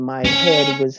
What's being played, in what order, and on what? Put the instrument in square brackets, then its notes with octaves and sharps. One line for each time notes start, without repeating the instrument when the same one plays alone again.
[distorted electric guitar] C#4